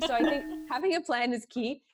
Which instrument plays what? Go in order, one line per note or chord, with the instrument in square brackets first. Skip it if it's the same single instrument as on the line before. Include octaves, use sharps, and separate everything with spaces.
[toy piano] D#4 E5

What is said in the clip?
so I think having a plan is key.